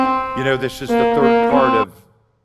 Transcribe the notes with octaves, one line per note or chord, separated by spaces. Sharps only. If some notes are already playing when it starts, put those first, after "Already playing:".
Already playing: C4
A#3
A#3
C4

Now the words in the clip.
You know, this is the third part of